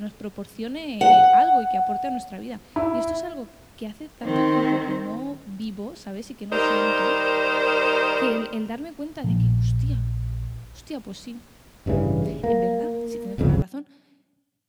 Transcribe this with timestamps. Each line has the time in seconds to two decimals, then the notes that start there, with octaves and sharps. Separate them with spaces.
1.01 F#5
2.76 E4
4.24 D#3 C4
6.52 D#3 G3 D#4 A#4 C5
9.24 A#1
11.86 A1 G2 C#3 E3
12.44 A#3
13.38 D1 G1 F2 C#3